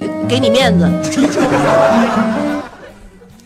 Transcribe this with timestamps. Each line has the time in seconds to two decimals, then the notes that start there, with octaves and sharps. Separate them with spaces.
0.01 D#4
0.23 A2
0.42 C#5
0.60 F2
0.86 D#4
1.16 D4
1.51 D3
1.66 E5
1.90 A#3
2.16 A3
2.36 D4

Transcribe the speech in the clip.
给你面子。